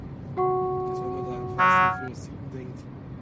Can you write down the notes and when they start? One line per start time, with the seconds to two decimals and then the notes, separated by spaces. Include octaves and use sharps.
0.37 F#4 F#5 C#6
1.59 F#3 F#5 F6 G#6